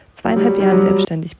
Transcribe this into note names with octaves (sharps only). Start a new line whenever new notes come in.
F#3
G3
G3
G3
F#3